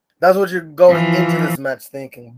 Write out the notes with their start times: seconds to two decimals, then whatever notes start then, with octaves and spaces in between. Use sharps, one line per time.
0.89 E3 F3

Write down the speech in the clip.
That's what you're going into this match thinking.